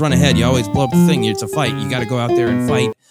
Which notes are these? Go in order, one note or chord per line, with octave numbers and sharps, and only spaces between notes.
F2
E2
D4
G5
F3
G4
G#4
C#3
G#4
F4
B2
A2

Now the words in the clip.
run ahead. You always blow up the thing. It's a fight. You got to go out there and fight.